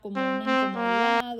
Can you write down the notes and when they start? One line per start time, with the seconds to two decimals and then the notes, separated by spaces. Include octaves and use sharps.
0.16 C4
0.47 C4
0.76 A#3